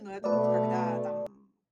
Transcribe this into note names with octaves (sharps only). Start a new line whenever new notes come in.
B2 A3 B4 D5